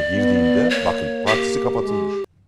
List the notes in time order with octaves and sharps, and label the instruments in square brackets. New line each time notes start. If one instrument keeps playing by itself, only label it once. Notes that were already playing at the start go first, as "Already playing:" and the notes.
Already playing: [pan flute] D5
[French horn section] B3
[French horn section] A#3 [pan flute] C#5
[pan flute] G4
[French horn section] G#3